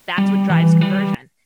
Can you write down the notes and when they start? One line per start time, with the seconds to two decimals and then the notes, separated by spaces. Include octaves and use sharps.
0.18 G3
0.50 E3
0.81 G3